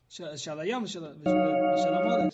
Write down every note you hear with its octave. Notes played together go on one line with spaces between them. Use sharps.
F#3 D#4 C#5 F5